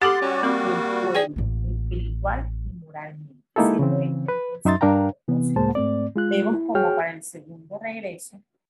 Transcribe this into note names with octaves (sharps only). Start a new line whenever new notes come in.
G4 A4 F#5 C6 D6 A6
G3 C#4 F#4
A#3 C4
G#4 D5 G5
A1 A#3
G#3 A#3 D#4 E4 G4 A4
C#3 E3 C4
B4
F#2 D#4 E5 C6 A6
G2 D4 A#4 F5 G5 A#5
C3 E3 B3
C#2 A2 G#3 A#3 C5 A5
G#2 A3 C4 D5
G#3 F4 F#6
E4
F#4 G#4 C#5 G5 F6